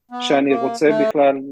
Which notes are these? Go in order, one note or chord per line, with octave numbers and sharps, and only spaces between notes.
B3
A#3
A3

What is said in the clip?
שאני רוצה בכלל